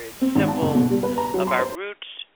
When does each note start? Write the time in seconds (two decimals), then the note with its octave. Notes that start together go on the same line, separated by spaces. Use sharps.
0.21 C4
0.35 G#1
0.48 A5
0.62 F#1
0.75 B2
0.91 G3
1.03 B4
1.18 A#5
1.34 F#3
1.47 C6
1.59 C5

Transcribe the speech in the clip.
It's symbol of our roots,